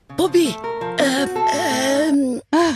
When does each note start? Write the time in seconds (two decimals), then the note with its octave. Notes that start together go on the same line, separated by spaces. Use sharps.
0.09 C#3
0.27 F3
0.45 A3
0.64 A#4
0.81 F3
0.99 C4
1.18 F#4
1.36 A4
1.53 A2
1.71 A3
1.89 D#4